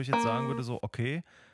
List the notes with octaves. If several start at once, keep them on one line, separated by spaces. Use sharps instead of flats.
A#3